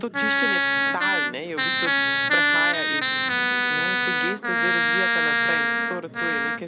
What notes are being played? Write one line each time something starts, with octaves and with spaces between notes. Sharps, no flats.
C#4
D4
C4
C#4
D4
D#4
C4
B3
A#3
A#3